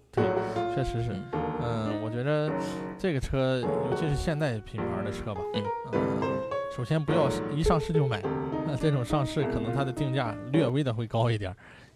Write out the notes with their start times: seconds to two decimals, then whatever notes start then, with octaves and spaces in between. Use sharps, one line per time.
0.17 A#1 A2 F#3 A3 F#4
0.37 F#4
0.56 F4
1.33 E1 D#2 D3
1.86 D4
1.90 D#4
2.48 F#1 F#2 D#3 F#3
3.63 F1 D#2 D3 F#3 A3 G#4
3.92 F#4
4.78 A#1 A#2 G3
5.36 G#4
5.54 B4
5.65 A#4
5.93 D2 C3 E3 G3 B4
6.22 C5
6.51 C#5
7.08 A#1 G#2 D#3 F#3 A3
7.66 A4
7.95 A4
8.23 E1 D2 C3 G4
8.52 D#4
8.81 D4
9.10 D#4
9.39 C2 B2 G#3 E4
9.67 F4
9.97 D#4
10.26 D4
10.54 D3 G3 C#4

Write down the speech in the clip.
确实是，嗯嗯、我觉得这个车，尤其是现代品牌的车吧，嗯呃首先不要一上市就买，那、这种上市可能它的定价略微的会高一点儿，